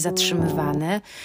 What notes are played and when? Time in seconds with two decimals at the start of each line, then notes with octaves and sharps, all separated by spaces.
0.07 F#3
0.38 A#1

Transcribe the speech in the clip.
zatrzymywano,